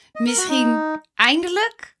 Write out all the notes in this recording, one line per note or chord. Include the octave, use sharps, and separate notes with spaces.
D#5
A#4
F#4
D#4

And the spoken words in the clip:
Misschien eindelijk?